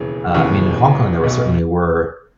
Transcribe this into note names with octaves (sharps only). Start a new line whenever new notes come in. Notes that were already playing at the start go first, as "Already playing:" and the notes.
Already playing: E1 D#2 C#3 E3
E1 D#2 C#3 E3
B1 B2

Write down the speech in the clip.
uh, I mean, in Hong Kong there were certainly were.